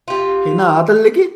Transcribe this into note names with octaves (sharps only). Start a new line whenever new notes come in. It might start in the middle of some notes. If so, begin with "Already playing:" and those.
F4 G4